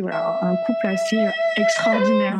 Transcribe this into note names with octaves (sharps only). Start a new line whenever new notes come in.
E5
C5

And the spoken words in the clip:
Voilà un couple assez euh, extraordinaire.